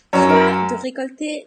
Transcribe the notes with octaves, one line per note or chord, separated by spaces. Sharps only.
F#2 F#3 C#5
A#4